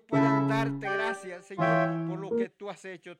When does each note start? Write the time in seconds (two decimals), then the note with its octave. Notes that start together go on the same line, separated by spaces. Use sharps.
0.12 C#3 E4 A4 E5
0.85 G4 D5 G5
1.58 E3 F4 C#5 E5 G5
2.31 A#3